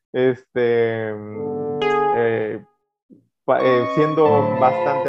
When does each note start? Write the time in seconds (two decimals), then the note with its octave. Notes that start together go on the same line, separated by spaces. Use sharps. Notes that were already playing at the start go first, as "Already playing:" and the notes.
1.34 D3 B3 A4
1.81 G#4
3.59 C#4 B4 D#5 C#6
4.25 A2 D3 E3 F#3 C5 A5 B5
4.59 G#2 E3 F4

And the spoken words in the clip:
este, mm, eh, siendo bastante,